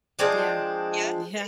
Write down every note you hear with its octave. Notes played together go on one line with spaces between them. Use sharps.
F3 G#3 C4 D4